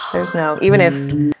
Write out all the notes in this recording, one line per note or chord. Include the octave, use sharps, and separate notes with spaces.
C5
C#3
D3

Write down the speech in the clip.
There's no even if